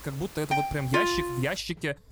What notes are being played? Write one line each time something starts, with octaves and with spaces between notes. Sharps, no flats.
G5
F4